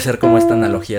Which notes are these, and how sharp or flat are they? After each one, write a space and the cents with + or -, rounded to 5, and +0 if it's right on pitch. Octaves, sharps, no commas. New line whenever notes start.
E4 +45